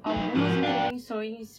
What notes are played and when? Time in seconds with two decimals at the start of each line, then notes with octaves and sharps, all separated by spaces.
0.07 D#4 B4
0.35 G#2 F3 F#4 A#4
0.63 D4 F5 G5